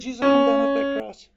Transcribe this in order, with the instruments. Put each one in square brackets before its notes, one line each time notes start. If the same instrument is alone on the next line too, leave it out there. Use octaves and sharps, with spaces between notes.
[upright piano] C#4